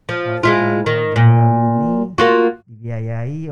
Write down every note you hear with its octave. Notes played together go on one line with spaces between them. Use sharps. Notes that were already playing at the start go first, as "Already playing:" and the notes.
F3
G#3 E4 F4
D#3
A#2
A#3 F4 F#4